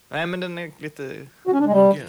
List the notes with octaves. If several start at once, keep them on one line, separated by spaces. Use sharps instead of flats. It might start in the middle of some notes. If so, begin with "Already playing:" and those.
F#4
C#4
D4
G#3
G3